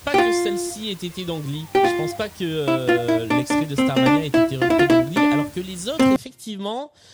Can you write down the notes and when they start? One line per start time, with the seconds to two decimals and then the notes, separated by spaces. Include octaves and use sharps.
0.14 G4
0.18 F4
1.75 G4
1.84 F4
2.68 E4
2.89 F4
3.08 E4
3.30 D4
3.50 D4
3.78 C4
3.96 C4
4.06 D4
4.34 E4
4.62 F4
4.70 E4
4.79 F4
4.90 E4
5.17 D4
5.99 C4